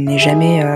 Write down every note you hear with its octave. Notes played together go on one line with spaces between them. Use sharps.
D#4 E4 G4 G#4 E5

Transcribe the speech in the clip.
n'ai jamais,